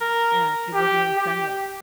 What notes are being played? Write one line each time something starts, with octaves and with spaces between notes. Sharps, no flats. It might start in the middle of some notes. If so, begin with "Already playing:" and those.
Already playing: A#4
G4
G4